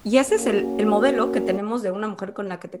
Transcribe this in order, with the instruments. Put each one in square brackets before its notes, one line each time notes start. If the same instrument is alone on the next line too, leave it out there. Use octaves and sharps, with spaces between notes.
[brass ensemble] A#3 C#4 F#4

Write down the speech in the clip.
Y ese es el, el modelo que tenemos de una mujer con la que te